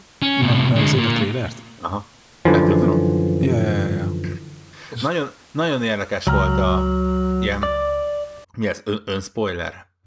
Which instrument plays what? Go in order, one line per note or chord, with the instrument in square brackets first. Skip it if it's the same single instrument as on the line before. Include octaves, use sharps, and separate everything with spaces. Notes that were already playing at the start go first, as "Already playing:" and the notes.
[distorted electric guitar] C#4
A2 C3
D3 G#3
A#2 A#3
[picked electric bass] F#2 D3 E3 F3
[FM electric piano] C#2 [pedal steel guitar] F#3 A#5 F6
[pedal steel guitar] D5 D6